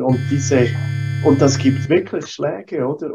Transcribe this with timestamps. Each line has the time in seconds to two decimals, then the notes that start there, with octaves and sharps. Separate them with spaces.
0.09 G#2 C#3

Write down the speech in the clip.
Und diese, und das gibt wirklich Schläge, oder?